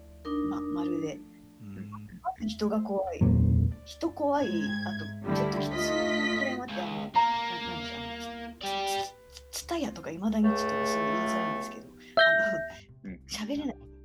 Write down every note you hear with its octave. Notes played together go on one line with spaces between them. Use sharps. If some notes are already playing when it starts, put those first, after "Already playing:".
D4 D#4 A#4
E1 C#2 A#2 F#3
G#2 G#6
D3 G3 A3 E4
A3 F4 D#5 B6
C#2
A#3 A#5
G4 D5
C#2 A3
E5 G6 A#6